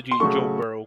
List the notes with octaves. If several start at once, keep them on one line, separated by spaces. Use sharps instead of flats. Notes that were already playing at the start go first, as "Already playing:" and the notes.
C6
C#3 F#3 A3 C#6